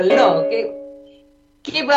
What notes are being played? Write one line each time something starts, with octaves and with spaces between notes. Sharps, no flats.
D4 G#4 C#5 D#5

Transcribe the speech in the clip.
el no, que ¿Qué va